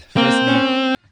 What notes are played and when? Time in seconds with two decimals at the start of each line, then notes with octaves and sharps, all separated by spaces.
0.17 A#3 C4
0.48 C#4